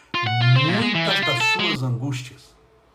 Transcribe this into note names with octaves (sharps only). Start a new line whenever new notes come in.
F4
F#5
F4
C4
A#2
G#3
E3
G3
F4
A4
G#3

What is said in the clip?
muitas das suas angústias